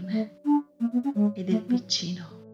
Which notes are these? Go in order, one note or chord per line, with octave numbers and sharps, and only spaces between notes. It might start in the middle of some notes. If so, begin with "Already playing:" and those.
A3
D4
A#3
B3
C#4
G#3
A3
B3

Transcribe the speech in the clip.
me e del piccino